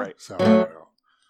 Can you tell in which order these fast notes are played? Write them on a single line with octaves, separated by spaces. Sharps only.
F#3 A#3 A3